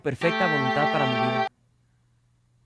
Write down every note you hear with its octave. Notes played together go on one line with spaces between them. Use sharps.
A3 G4